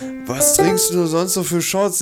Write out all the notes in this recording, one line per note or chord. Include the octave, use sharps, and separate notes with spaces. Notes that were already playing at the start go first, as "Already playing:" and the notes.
Already playing: C4
D4
G4
A4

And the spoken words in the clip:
was trinkst du sonst so für Shots?